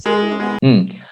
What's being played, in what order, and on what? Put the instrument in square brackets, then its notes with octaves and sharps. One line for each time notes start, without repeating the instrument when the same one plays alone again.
[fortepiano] G#3 [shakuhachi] A#4
[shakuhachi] G#4
E4
C#4
[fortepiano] G#3 [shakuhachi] B3